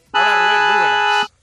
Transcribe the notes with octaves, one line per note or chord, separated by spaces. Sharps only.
G#4 G#5 A5 B5 E6 F#6